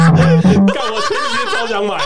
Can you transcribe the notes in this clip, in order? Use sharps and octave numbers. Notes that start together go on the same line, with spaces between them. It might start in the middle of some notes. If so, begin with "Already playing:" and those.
Already playing: E3
F#2 D3
F#2 D3 F#3
G3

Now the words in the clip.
干我前几天超想买。